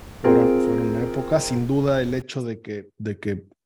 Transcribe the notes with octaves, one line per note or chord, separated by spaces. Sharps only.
C4 F4 G#4 A#4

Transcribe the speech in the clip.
Fueron, fueron una época. Sin duda, el hecho de que, de que